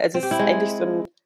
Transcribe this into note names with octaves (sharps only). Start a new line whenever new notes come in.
C4
G4
E4
G#3
G#4